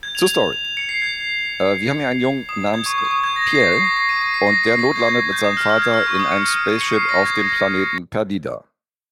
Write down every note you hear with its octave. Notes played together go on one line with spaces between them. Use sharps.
G#6
F7
F7
F7
F7
C#7
C7
G#6
D#6
G#6
C#6
D#6
C#6
D#6
G#6
A#6
C7
A#6
C7
C7
A#6
C7
D#7
D#7
C7
A#6
C7
A#6
G#6
G#6
G6
D#6
F6
F6
G#6
F6
C#6
D#6
C#7
D#7
D#7
C#7
C7
A#6
G#6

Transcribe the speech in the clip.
Zur Story. Äh, wir haben hier einen Jungen namens Pierre und der notlandet mit seinem Vater in einem Spaceship auf dem Planeten Perdida.